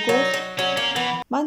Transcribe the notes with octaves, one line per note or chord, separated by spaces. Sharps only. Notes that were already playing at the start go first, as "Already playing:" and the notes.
Already playing: D#4
F#3
F#3
F#3 C#4
A#3 C#4
E3 B3